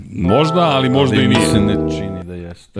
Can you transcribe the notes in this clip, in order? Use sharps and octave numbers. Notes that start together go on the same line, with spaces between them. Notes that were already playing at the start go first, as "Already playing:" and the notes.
C3 A4
D#2 E3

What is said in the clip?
Možda, ali možda ali i nije. mi se ne čini da jeste.